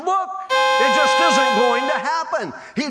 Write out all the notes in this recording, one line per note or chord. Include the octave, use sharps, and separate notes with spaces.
C5 G#5